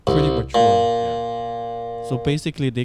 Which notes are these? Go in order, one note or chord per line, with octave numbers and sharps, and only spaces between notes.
C2
A#2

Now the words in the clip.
pretty mature. Yeah. So basically, they